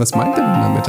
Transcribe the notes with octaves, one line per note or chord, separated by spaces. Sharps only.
F3 A5
C4 F4
F3 A#5